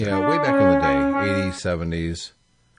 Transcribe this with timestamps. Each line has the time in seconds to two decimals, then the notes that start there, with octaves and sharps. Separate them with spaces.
0.11 D4
0.45 C#4
0.79 C#4
1.13 C#4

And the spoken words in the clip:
Yeah, way back in the day, 80s, 70s.